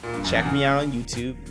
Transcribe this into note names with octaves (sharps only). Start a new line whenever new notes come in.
A#2
G2
F#2
E2
C#3